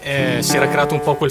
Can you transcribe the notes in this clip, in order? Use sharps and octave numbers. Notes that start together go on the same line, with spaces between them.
C#3 F3 G#3 D4
D3 A4